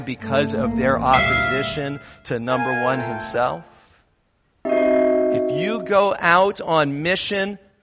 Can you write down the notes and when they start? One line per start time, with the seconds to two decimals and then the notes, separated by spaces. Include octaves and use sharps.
0.17 G2 A3
0.57 A1 A#3
1.14 D2 A#2 G3 E5 F5
2.49 A#4 F5 G#5
2.88 A3 F4 A4 G5
4.65 C4 D#4 F#4 G4 D#5 E5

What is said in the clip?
Because of their opposition to number one himself. If you go out on mission